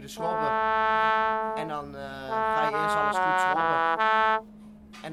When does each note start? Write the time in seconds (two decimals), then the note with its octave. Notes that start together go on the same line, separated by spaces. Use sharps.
0.20 A3
2.30 A3
2.72 G#3
3.14 F#3
3.56 E3
3.98 A3